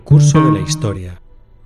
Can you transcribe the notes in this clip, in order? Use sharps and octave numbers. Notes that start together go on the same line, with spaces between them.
D3
D#3